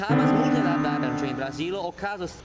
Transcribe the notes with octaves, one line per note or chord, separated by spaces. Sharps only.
D3 D#3 B3 C4 D4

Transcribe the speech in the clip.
havas multe da aranĝoj en Brazilo, okazas